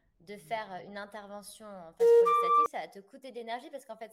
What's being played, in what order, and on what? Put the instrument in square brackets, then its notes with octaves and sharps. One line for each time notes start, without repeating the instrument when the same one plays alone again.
[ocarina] A#4
D6